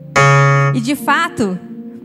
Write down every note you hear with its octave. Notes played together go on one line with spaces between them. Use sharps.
C#3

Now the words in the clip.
E de fato,